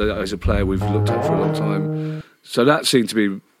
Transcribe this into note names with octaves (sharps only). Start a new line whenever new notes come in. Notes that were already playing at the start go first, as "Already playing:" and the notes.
F2
F#2
G2
G#2
A#2
E3
D3
D#3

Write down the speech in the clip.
as a player we've looked at for a long time. So that seemed to be